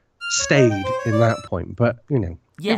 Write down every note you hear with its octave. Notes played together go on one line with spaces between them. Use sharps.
F6
C#5
D#4
G5
C5
C#5
D5
E6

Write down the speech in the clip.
stayed in that point but you know yeah.